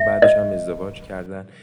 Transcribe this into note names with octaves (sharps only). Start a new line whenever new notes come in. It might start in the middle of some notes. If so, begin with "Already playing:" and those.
Already playing: E5
D#5